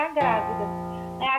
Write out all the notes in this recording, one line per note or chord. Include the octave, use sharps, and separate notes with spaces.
A#1 F2 F3